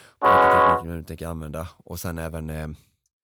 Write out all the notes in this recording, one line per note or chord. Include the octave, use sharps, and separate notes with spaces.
G#3 C#4 F#4 B4